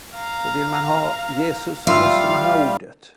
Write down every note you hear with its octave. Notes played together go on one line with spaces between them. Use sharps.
F5 A#5
G3 F4 E5 F5 C6 E6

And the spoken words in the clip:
Så vill man ha Jesus så måste man ha ordet.